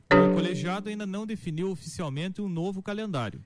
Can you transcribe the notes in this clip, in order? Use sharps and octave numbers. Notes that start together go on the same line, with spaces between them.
F#3 D4 G4 A4 B4 C#5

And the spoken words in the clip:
O colegiado ainda não definiu oficialmente um novo calendário.